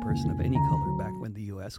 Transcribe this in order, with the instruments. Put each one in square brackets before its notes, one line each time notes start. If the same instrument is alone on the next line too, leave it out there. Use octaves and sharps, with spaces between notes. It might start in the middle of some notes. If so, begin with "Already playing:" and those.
Already playing: [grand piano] A#3 G#5
C#2
C#2
C#2
D2 A#5
D2
F#3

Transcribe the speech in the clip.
person of any color back when the U.S.